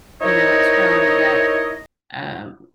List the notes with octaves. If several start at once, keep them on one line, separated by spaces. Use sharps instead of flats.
D#4 E4 A#4 C5 C#5 D#5